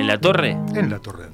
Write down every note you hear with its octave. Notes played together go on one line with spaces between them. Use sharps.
G#2 D#3 G#3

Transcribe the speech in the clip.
¿En la torre? En la torre.